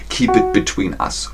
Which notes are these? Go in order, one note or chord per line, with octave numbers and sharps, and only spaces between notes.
F#4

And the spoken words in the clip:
Keep it between us.